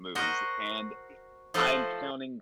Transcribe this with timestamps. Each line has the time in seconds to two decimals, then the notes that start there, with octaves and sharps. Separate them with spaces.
0.15 F#4 A#4 C5 D#5
1.54 F3 A3 A4 C5 D#5 F#5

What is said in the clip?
movies, and I'm counting